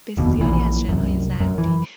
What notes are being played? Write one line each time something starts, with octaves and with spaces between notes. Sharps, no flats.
F1 D#2 B2
A#1 A#2 E3
C2 F#2
F#2
E3